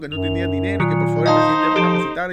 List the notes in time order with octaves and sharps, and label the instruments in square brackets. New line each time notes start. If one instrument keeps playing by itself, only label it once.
[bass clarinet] F#2 [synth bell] F7
[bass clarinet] A#2 [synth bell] D#3 F#3 C#7
[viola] D#4 C5 [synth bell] D#5 F5 A5
[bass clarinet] F3 [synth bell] G4 A4 D7